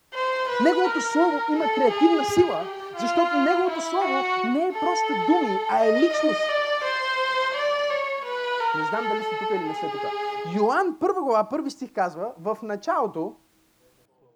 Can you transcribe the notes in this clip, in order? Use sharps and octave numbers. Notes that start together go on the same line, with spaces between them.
C5
B4
A#4
A4
G#4
G4
F4
E4
F#4
A4
D#5
D#5
D5
C5
D5
C#5
B4
A#4
A4
G#4